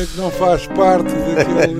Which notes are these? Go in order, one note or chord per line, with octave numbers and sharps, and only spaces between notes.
C#5
D3 C5
G3 C4 D#4
D3 C#5
G3 C4 D#4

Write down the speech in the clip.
É que não faz parte daquele.